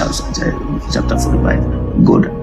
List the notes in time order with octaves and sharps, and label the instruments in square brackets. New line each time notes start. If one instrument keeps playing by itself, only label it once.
[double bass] B1